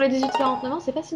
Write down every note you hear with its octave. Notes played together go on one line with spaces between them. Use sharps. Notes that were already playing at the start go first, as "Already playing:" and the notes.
G#5
F#5
A#5
D5
G#5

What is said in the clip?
les 18-49 ans, c'est pas si